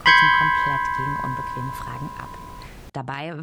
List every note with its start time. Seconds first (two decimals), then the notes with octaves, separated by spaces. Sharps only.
0.06 B5 C6 G6 G#6 C#7